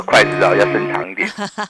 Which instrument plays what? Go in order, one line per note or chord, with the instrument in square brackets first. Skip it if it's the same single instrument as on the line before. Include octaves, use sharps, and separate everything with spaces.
[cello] D3 D#5 [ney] F4